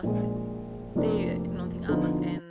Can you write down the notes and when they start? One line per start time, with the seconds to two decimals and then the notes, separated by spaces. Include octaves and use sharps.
0.03 A#1 A#2 G#3
0.95 F1 F2 F3 A#3 D4
1.89 D3 F3 B3 D#4